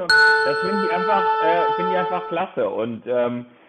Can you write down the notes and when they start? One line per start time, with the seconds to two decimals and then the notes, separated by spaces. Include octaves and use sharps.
0.10 A4 F#6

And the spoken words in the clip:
und das finde ich einfach, äh, finde ich einfach klasse und ähm,